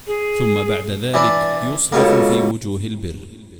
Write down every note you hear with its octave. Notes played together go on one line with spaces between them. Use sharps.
G#4
E3 D4 D5
C#2 B2 A#3 A4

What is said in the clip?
ثم بعد ذلك يصرف في وجوه البر.